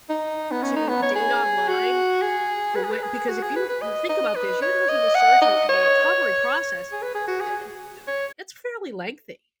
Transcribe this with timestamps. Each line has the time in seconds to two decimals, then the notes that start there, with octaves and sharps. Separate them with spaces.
0.10 D#4
0.51 B3
0.63 C#4
0.76 D#4
0.89 B3
1.03 C#5
1.16 G#4
1.68 F#4
2.22 G#4
2.75 B4
2.84 G#4
2.92 B4
3.03 G#4
3.29 F#4
3.43 G#4
3.56 B4
3.69 B4
3.82 D#5
4.09 D#5
4.36 B4
4.62 C#5
4.89 D#5
5.15 F#5
5.41 D#5
5.69 C#5
6.92 G#4
7.02 B4
7.15 G#4
7.28 F#4
7.41 G#4
8.08 C#5